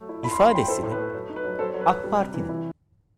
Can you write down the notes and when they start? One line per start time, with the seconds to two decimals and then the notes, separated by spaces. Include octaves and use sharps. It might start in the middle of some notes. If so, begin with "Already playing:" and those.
Already playing: F#3 A3
0.09 E4
0.23 E4 B5
0.31 C6
0.38 F#3 B5
0.47 C6
0.53 F#3 G5 B5
0.68 E4 A4 C5
0.83 A2
0.92 B4
0.99 A3
1.14 F#3
1.29 D#4
1.36 B4
1.44 F#3
1.59 F#3 A4 C5
1.74 F#3
1.81 B4
1.90 F#3
2.04 G3
2.19 C3
2.34 E3
2.49 E4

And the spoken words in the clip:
ifadesini AK Parti'nin